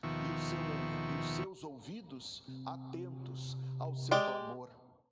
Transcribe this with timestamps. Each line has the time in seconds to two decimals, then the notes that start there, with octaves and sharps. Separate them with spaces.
0.03 D#2 B2 D#3 F3 E5 C#6
2.48 C3
4.11 G#3 G4 D5